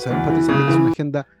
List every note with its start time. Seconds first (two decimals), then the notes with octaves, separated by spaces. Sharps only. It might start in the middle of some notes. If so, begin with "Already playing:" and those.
Already playing: F#4 B4
0.10 E2
0.29 E3
0.49 C#3
0.68 E3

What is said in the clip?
Sabemos, Patricia, que tienes una agenda